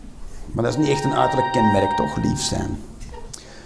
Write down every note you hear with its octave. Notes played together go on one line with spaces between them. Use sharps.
G5 A#5